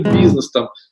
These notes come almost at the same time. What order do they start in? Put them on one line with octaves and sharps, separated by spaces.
G#3 E3 B2 G2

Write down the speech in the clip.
бизнес там.